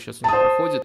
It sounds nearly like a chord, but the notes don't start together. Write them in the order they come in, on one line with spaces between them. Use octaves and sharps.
A5 D#6 C5